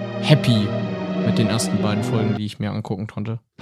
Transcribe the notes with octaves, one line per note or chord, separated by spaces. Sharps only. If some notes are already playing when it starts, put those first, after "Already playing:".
Already playing: A#2 G3 D#5
E5
G2 D#3 F#3 D#5
E5
E5
E2 B2 G3 F5